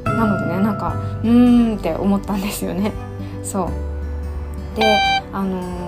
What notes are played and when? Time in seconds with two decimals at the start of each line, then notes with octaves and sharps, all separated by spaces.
0.06 A2 C#3 G#3 E5 F5
4.81 G5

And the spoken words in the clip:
なのでねなんかうーんって思ったんですよね。そうであのー、